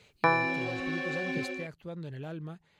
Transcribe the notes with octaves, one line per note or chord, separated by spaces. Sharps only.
E3 C4 F#4 C#5 A6 D7